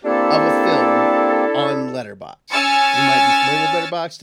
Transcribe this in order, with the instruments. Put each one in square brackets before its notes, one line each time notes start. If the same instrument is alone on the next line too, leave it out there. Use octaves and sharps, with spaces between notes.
[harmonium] A#3 C4 G4 [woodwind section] D4 E4 A4
[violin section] C#4 G#5 E6 F6 A6 C#7